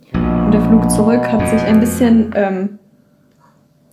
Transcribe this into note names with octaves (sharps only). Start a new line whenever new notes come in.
A#1 B2
F2